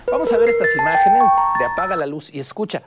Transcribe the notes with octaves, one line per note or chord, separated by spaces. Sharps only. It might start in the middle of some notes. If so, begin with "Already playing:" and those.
B4
A#4
C7
A6
A5
G5
C#6
A#5
A6
E6